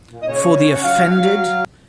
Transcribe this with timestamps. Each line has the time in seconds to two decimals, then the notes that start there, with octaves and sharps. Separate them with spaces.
0.09 A#2
0.21 D#5
0.27 C#3 C#5
0.47 C#3
0.65 C#4
0.73 F#5
0.84 F#3 F5
1.02 F#3
1.12 F5
1.21 F#3
1.40 F#3